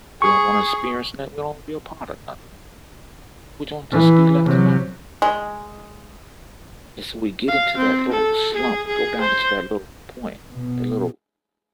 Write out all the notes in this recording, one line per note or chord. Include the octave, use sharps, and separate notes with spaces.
G#4 C#6
E3
C3 F#3
G#3
F5
C4
A4
G#4
G#4
C5
B2